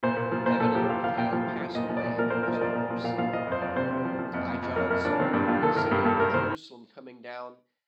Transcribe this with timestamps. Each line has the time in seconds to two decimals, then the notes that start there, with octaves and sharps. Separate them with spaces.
0.03 A#2 C5
0.17 A#2
0.32 F3
0.46 A#2 C5
0.60 A#2 A4
0.75 F3 G4
0.89 F3 F5
1.04 F3 F5
1.18 A#2 G5
1.33 F3
1.46 F3
1.60 F3
1.75 A#2 D#5
1.89 F3
1.97 D5
2.04 A#2
2.18 F3 A#4
2.30 A#2 C5
2.43 F3 A#4
2.54 D#5
2.61 F3 D5
2.75 A#2
2.90 F3
3.04 A#2 F5
3.18 F3 F5
3.33 F3 D#5
3.47 F2 C5
3.62 F2 D5
3.76 C3 C5
3.91 C3
4.05 F3
4.19 F3
4.34 F2
4.48 F2
4.63 F2
4.76 F2 A#4
4.90 F2 A#4
5.05 F3 D4
5.19 D#3 C4
5.33 G2 D4
5.48 G2 F4
5.62 D#3 A4
5.76 D#3 A#4
5.91 G2 G4
6.05 G2 A4
6.20 G2 A#4
6.34 D#3 C5